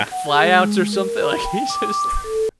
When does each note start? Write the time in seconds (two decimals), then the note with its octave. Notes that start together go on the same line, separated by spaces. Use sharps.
0.12 F#5
0.28 G#4
0.42 G#3
0.93 A#4
1.23 B5
1.45 G5
1.70 D6
2.24 A4